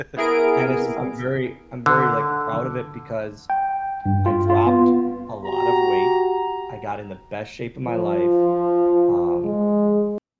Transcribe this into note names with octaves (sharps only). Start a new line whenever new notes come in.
B3 E4 G#4 A#4 D7
D3
G5
G2
F4
F4
B3
F#4 G4 A#5
F3
G#3